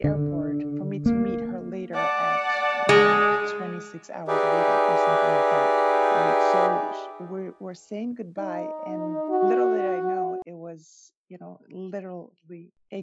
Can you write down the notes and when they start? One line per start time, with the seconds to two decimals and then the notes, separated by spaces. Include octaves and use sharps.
0.04 D3
1.06 A#3
1.92 D5 F#5 A5
2.89 G#3
4.28 D#4 G4 G#4 B4 D5 E5
8.38 D#4
9.30 F#4